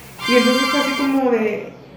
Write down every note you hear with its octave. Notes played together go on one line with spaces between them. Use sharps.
C6 D6 F6 G6 C7 D7